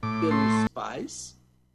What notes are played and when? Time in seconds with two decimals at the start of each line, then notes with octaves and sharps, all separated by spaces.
0.03 A2 D6
0.31 A3 C6